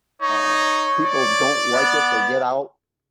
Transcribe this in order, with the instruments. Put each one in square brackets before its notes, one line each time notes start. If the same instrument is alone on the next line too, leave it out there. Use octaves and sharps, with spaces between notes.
[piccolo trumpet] D#4 [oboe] C#5
[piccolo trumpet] D5
[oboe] B3